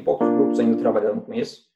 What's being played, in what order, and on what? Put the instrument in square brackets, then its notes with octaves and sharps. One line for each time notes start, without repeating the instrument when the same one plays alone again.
[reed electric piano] A#3 D4 F4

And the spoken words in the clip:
poucos grupos ainda trabalhando com isso.